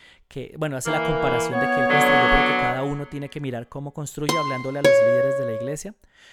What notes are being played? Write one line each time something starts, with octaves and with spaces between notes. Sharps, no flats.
E3 A#3
B3 C#5
D3 F#3
C6
C#5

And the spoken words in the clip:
que, bueno, hace la comparación de que él construyó, pero que cada uno tiene que mirar cómo construye, hablándole a los líderes de la iglesia.